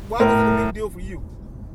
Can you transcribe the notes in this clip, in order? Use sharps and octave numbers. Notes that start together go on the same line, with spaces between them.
A2 A#4